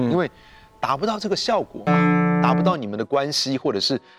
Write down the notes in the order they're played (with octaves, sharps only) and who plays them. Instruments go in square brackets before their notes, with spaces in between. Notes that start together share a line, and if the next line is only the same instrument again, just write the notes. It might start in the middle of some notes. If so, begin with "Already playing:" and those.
[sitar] D3 [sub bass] F3